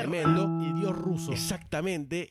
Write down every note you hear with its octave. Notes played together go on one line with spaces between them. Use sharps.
E3 E6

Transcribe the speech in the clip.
Tremendo. El dios ruso. Exactamente.